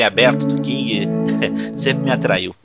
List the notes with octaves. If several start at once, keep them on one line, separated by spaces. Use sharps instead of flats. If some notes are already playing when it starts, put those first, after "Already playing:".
D3 A3 C#4
E3 A3 C#4
C#3 E3 A3 C#4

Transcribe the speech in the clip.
em aberto do King, sempre me atraiu.